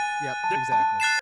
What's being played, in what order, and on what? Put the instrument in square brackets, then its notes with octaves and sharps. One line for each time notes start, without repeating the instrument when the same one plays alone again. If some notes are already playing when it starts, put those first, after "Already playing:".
Already playing: [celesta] G#5 [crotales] F#6 A6 D#7
[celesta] A5
A5
[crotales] F#6 A6 C7 E7